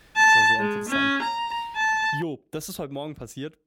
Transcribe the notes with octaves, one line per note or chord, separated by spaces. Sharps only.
A5
G#3
C#4
A#5
A5